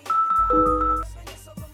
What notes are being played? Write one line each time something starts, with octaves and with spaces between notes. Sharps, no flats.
E6
E6
D#4 G#4 B4 E6
D#6
E6